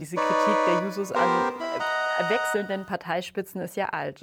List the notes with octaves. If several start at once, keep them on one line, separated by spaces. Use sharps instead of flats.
D#4 B4 C#5 D5
B3 G4 A#4 C5
E4 B5
D#5 F#5 A#5